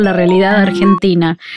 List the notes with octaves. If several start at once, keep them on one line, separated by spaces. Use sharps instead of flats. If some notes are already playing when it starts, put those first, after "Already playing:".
E5
A#5
G3
F4
C#6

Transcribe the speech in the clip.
la realidad argentina,